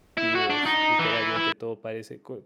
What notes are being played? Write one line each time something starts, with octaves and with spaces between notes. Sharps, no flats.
E4
F#4
D4
D#4
E3
E4